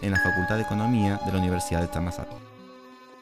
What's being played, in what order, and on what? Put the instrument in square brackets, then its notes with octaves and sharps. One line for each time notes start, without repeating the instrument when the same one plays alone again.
[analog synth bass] D4 [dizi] G#5 [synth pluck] G#6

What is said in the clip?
en la Facultad de Economía de la Universidad de Thammasat.